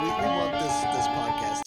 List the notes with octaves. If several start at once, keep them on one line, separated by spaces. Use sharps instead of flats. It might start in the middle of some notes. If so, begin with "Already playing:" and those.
Already playing: A3 G#5
F#5
F5
C#4 D5
D5
D4 F5
G#5
F#5
G#5
G#5
A5
G#5